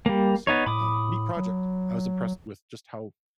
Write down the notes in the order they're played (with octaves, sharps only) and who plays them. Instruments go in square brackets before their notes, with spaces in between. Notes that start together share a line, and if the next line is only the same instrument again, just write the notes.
[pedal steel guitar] G3 A#3
B3 D#4 C#5
[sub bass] A2 [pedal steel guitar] B5 D6 D#6
[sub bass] F#3